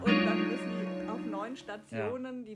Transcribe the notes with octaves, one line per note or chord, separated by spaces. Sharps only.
F#3 G#3 D4 D#4 F4 C#5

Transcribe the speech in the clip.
Und dann müssen die auf neun Stationen, ja.